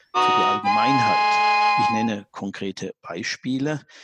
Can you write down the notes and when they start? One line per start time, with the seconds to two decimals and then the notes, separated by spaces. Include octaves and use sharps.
0.16 F#4 A#5 D#6
0.66 G#5 C6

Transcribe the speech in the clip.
für die Allgemeinheit. Ich nenne konkrete Beispiele.